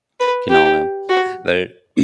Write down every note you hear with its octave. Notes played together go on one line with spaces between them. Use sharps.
B4
G4
F#4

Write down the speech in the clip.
Genau, ja. Weil,